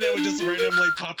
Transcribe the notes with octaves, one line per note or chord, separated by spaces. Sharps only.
B4
D4
F4
A#4
F6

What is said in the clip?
they would just randomly pop